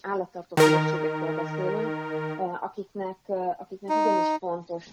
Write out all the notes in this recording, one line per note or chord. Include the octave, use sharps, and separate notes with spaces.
D#3 A#4
D#4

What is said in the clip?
állattartó közösségekről beszélünk, akiknek, akiknek igenis fontos